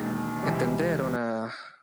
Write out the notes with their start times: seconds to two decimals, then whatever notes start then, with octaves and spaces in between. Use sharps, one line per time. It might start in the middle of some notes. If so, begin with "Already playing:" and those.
Already playing: E1 D#2 D#3 G#3
0.43 C#2 C3 E3 G3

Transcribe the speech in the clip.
entender una